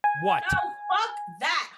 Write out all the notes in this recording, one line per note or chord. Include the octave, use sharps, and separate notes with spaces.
G#5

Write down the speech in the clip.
What? No, fuck that.